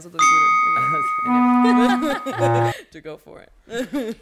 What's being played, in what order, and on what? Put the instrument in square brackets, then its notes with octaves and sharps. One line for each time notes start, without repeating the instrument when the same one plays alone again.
[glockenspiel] D#6 C7 C#7
[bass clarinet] B3
A#2